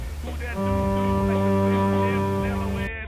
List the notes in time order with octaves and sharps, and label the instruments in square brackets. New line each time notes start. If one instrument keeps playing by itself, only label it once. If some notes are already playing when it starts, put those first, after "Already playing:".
[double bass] G2 G3